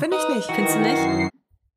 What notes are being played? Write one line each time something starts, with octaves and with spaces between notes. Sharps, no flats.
D#4 B4
D#3 E3 F#4 G5
F#2 C7